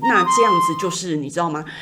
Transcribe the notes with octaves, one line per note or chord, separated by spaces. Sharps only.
A#5
D#6
C6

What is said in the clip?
那这样子就是你知道吗？